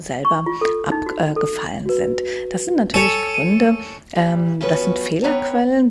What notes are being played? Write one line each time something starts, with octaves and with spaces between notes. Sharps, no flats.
C#6
F4
A4
D#4
F#4
A4
F#4 B4
A4 C#5 G#5
D#7
A#2 G3
F3 B3 C#4 F#4 B4
D#2 B3 B4 C#5 G5 A#5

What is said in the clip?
selber abgefallen sind. Das sind natürlich Gründe, ähm, das sind Fehlerquellen,